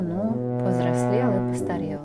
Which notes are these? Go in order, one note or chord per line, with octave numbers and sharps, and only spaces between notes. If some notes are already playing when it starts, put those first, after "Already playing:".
Already playing: G#2
B2
G2